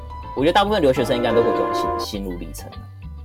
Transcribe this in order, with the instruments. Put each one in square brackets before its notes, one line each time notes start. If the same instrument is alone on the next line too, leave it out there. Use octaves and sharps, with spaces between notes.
[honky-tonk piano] B5
[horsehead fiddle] D4 F4 [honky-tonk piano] G#4 F5 E6 [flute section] D#5
[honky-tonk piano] D#4 A#4 D5 [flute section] F#4 F5 B5 [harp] C5 G#6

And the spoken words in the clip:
我觉得大部分留学生应该都会有这种心心路历程啊，